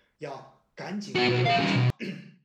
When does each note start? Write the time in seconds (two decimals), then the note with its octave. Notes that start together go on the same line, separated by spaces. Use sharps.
1.15 B3 F#4
1.29 B1 B2
1.45 A4 F5
1.59 G3 C#4
1.75 B2